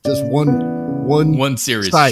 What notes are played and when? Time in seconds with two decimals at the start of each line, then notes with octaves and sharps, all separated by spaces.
0.05 C#3 D5
0.47 E3 B3
0.88 C#3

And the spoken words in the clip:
Just one one one series site.